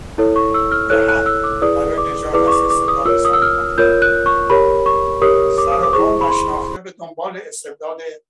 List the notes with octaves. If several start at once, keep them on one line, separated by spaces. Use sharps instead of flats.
E4 A4 C#5
C#6
E6
F6
E4 A4 C#5 F#6
F#6
E6
D6
E4 G#4 B4 D5 D#6
D6
E4 G#4 B4 D5 D6
C#6
D6
D6
D#6
F4 A#4 C#5 E6
D#6
E6
F6
F4 A#4 C#5 G6
F#6
C#6
G4 A#4 C#5 B5
C#6
G4 A#4 C#5 D#6
D6
D#6
D6
E4 G#4 C5 C#6
B5
C6